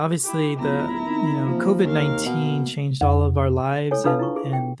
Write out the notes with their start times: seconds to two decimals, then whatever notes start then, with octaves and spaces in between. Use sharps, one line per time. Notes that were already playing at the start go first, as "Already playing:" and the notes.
0.23 E4 G4
0.59 D1 B3 E4 F4 A#5
1.06 D#3 C4 D#4
1.47 E3 F3 A#3
1.84 D#2 A#4 F5
2.25 B2
3.01 F2
3.91 E4 A4 C#5 G#5
4.04 D4 F4 A4 B4 F5 A5
4.19 E4 F4 C#6
4.36 G#4
4.53 G5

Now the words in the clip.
obviously the you know COVID nineteen changed all of our lives and and